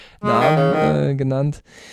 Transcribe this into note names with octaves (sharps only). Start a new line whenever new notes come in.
G#3
D#3
C#3
D#3